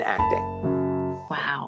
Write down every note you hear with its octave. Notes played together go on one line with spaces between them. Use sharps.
F#1 A5 B5
F#2 C#3 F#3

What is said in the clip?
acting. Wow.